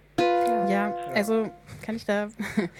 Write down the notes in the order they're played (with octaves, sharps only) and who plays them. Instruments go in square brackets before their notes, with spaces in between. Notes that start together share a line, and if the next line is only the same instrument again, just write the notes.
[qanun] F4 B4